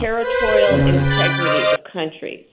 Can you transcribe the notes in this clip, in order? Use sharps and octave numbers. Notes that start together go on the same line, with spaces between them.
B4 C5
C#3
G5 B5 D6 F#6 A6
C5 D#5 D6 F6